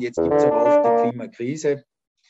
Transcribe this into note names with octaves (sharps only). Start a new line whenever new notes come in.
E2
D3
D4
D4
A#3